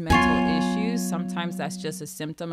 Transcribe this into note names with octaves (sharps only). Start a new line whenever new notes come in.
F#3 B3 F4 C#5 G#5